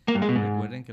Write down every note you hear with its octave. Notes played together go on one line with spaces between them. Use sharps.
A#3
G2
G#3
B2
G#2